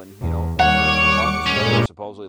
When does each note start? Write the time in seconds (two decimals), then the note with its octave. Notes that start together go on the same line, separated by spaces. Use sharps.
0.21 E2
0.60 D#2 G3 C#5 F#5 C#6 D6 C#7
1.47 G2 A#2 G#3 C#4